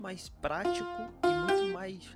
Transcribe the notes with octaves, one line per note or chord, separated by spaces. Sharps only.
F4
F4
G4